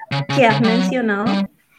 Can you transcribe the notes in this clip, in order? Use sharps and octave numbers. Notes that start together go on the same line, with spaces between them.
C#3
C#3
C#3
G3
F#3
G3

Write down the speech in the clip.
que has mencionado